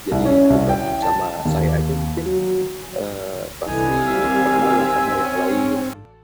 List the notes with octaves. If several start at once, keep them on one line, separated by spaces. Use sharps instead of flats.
C2
C#4
C2
G5
A5
D#2
F#3
C2 D3 E3 D#4 G#5
D#3 G3 C4 E5 F5
C#4 C#5